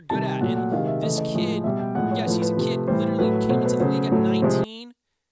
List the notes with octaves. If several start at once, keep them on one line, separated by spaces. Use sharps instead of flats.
C3 D#3 G3 A5
G5
A#2 F#3 A3 F#5
F#5
C3 D#3 G#3 F5
E5
C#3 E3 A3 D#5
D#5
A2 F3 G#3
B2 G3 E5
G5
A2 F3 G#3 F#5
C#5
A2 F3 A3 B4
B4
C3 F3 A3
A2 E3 G3 C5
A2 F#3 A3 B4
B2 F#3 A3 C5
B4
C#3 F#3 A3 C5
A2 F#3 A3
C3 F3 G#3 C5